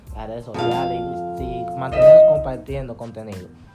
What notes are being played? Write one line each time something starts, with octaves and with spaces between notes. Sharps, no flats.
F2 F5
D#4 D#5 E5